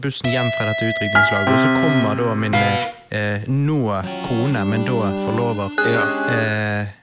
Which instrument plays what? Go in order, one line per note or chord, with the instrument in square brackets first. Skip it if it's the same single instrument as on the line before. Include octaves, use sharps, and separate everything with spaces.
[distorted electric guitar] E5
[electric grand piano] G#5 [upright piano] F6 B6
[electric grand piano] C3 [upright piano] C4
[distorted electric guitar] F#4 B4 [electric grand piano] F5 [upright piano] C7
[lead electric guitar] F3 G5 [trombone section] F#3 C#4 F4
[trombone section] G3 [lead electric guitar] D4
[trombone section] G#3 C#4 G4 [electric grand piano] G#4 [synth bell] F#6